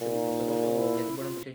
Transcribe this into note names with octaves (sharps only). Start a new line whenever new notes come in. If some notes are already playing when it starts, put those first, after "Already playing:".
Already playing: A#2
D#4
E4
F4